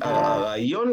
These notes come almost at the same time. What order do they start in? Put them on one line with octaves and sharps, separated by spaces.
D3 G3 F3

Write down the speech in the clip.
הרעיון